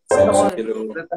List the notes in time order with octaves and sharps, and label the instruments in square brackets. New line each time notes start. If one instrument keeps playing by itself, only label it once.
[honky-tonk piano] C5
G2 G3 D5
G5